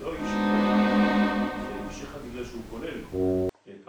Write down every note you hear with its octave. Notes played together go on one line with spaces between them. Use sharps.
G#3 B3 D4 D#4 F#4 C5
F#2